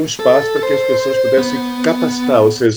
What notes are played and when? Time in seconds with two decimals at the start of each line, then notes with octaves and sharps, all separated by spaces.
0.20 A4
0.63 C5
1.38 B3